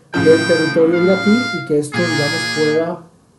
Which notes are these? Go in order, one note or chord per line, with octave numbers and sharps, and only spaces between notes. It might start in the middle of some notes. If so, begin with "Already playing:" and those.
A2 C#3 F3 G5
F5
A#2 G#4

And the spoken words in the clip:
del territorio iraquí y que esto, digamos, pueda